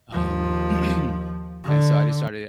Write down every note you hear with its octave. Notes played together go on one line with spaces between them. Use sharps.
D#2 F3
D3